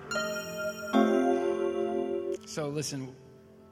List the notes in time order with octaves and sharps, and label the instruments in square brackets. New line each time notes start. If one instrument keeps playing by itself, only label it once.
[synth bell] D#5 F6
[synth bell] A3 C4 F5 [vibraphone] F4 G4 C#5